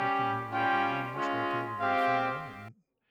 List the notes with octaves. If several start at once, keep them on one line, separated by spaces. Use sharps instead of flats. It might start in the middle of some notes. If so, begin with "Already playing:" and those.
Already playing: G3 C#4 G4
G3 C#4 F4 G5
G#3 C#4 F4
G#3 C4 G4 F5